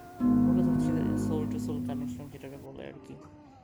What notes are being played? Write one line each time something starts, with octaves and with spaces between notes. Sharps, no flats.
G#1 B3